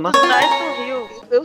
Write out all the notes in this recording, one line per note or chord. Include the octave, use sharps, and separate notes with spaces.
C#5
F4
G#5
A#5
C#5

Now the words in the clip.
do Tyson Hill? Eu